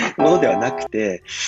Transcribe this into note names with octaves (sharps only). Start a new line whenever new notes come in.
E2 E5 G5